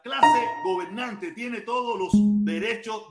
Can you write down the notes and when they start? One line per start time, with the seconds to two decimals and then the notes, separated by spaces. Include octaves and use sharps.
0.23 A#5
2.13 G#3